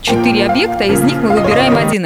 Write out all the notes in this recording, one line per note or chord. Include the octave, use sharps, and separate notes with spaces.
A#2 F3 A#3 G5
F5
C#3 F3 A#3
F5
D#5
C#5
D#5
D#3 G3 A#3